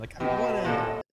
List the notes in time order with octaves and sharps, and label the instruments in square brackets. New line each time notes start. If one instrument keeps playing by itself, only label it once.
[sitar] B2 [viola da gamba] G4
[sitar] A#2 [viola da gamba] A4
[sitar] A2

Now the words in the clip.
Like I want to